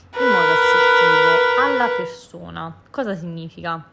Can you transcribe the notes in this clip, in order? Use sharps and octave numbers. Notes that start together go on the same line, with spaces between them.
A#4 B4